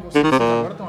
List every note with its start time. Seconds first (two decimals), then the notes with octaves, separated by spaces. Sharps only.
0.15 D3
0.24 D#3
0.32 C3
0.39 A#2